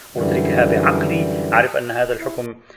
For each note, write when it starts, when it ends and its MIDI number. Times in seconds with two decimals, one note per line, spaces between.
0.15 1.61 42
0.15 1.61 50
0.15 1.61 52
0.15 1.61 55
2.17 2.35 64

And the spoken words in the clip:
أدركها بعقلي أعرف أن هذا الحكم